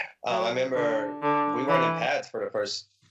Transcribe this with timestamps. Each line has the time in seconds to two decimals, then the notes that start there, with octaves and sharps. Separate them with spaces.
0.29 F#3
0.75 D3
1.22 D3
1.68 E3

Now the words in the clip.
Um, I remember we weren't in pads for the first